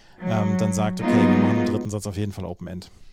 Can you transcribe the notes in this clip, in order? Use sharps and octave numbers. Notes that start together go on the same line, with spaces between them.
F#3
F#3 G#3 A#3 B3 D#4 F4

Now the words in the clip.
ähm, dann sagt, okay, wir machen im dritten Satz auf jeden Fall Open End.